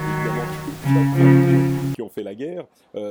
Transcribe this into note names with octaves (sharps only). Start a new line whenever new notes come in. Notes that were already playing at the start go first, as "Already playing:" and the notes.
Already playing: D#3 F#3
C#3
C#3 F3
C#3